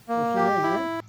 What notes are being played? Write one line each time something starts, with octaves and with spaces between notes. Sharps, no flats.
A#3
G4
E4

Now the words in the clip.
उसने